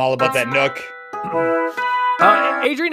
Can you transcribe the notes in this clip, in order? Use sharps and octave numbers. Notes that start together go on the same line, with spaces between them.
C4
B4
G#4
E4 B4
B4 B5
C4 C#4 E4 D5 G#6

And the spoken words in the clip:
all about that Nook. uh, Adrian,